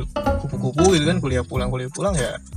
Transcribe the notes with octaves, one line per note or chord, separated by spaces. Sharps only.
D4
E2 C#4
B2 G3
E2 E4
B2 G3
E2
B2 G3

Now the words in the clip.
kupu-kupu gitu kan kuliah pulang kuliah pulang ya